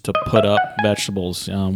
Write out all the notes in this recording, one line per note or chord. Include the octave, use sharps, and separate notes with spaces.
D#5
E5
F#5
G#5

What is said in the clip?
to put up vegetables, um,